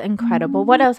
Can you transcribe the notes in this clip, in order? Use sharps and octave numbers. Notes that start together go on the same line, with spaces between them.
A#3
C#4
D#4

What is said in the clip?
incredible. What else